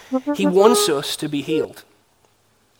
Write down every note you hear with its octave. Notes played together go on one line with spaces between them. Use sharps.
C4
D4
D4
G#4
A#4